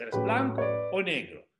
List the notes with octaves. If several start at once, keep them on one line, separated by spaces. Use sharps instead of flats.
A2 F#3 A3 C#4 G4 B4
C#5
B4 D5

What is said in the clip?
¿Eres blanco o negro?